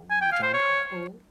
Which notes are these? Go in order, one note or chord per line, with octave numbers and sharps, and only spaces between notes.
G#5
G5
F5
C5
C#5